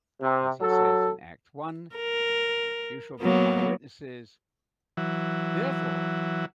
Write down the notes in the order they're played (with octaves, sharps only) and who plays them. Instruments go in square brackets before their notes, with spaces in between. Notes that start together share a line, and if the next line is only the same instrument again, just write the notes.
[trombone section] C3
F#3 A4
[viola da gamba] A#4
F#3 A#3 B3
[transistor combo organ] E3 F#3